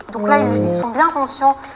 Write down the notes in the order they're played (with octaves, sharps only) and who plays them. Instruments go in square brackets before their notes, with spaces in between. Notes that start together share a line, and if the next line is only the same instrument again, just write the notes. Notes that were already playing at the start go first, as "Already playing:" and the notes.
[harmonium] G#3
G#2
F3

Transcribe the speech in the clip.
Donc là, ils sont bien conscients